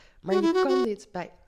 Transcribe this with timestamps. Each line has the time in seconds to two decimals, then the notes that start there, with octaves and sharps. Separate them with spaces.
0.30 F#4
0.42 E4
0.54 F#4
0.68 F#4